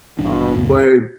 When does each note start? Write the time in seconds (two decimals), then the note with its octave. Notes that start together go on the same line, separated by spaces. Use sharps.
0.19 G#1 G2 E3 D4
0.55 C#2 F#2 A2